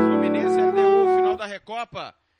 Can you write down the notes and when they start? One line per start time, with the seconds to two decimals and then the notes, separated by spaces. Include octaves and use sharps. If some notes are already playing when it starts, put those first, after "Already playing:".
Already playing: A2 F#3 A3 E4 B4
0.11 D4
0.42 F#4
0.73 G4
1.04 F#4